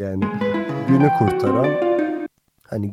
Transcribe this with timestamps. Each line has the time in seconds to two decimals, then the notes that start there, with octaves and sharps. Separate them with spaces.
0.22 G#3
0.41 B4
0.54 E4
0.69 C#3
0.88 F3
1.00 G5
1.28 F#4
1.46 C4
1.64 D5
1.82 F4
1.99 D#4